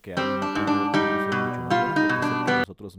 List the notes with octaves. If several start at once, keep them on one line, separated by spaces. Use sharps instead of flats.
G3 C4
D4
G#2
D4
G3 D#4
B2
G3 F4
D#4
B2
D4
G3 B3